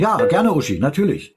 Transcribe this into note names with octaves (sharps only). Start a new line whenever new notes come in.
B4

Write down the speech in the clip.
Ja, gerne Uschi, natürlich.